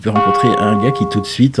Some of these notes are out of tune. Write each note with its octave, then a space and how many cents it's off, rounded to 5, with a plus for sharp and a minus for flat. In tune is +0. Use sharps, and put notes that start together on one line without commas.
G#4 -45 F5 +35 C#6 +0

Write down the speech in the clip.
peux rencontrer un gars qui tout de suite,